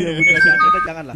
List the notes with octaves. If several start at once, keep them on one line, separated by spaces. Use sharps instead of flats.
C#7
G#6
G6
D#6